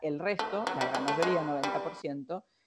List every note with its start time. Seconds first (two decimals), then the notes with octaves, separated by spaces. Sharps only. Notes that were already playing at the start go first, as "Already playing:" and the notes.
0.39 A3
0.67 F#3
0.81 G3
0.95 G#3
1.08 A3
1.22 G#3
1.63 G3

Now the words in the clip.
El resto, la gran mayoría, 90%,